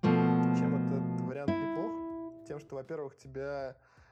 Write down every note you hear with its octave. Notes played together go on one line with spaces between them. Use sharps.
B2 F3 A3 A#3
E4